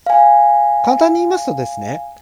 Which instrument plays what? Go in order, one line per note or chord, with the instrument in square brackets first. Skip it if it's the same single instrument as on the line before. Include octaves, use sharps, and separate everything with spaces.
[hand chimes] F5 G#5